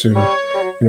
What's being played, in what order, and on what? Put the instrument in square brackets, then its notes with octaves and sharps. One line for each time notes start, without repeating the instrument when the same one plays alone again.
[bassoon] G3 [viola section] C#5
[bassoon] G3
F#3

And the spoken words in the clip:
to you